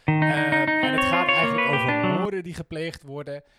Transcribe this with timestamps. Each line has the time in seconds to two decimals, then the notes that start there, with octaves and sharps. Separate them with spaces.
0.08 D#3
0.22 D#4
0.37 D#4
0.52 D#4
0.68 D#4
0.83 C4
0.98 C#5
1.13 F4
1.29 C#5
1.43 A#3
1.58 B4
1.73 G4
1.89 D4
2.04 F#3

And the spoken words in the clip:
Ehm, en het gaat eigenlijk over moorden die gepleegd worden.